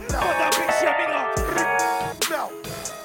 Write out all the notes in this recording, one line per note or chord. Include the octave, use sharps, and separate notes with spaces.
C5 D5 G#5 A#5 C#6
D#5 E5 F#5 A5
D5 D#5 F5 A5 A#5
G4 A4 E5 D6
A#4 C#5 F#5 G#5 A#5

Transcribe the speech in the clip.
Got that bitch, she a minger. Now,